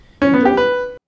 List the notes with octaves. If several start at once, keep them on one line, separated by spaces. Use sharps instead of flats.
C#4
B3
G4
B4